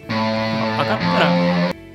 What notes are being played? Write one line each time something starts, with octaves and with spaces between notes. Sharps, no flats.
A2
F2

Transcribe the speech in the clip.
まあ、上がったら